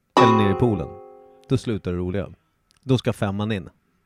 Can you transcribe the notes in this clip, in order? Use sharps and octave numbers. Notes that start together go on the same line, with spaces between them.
C4 F#4 G#4 B5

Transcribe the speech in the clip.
eller ner i poolen, då slutar det roliga. Då ska femman in.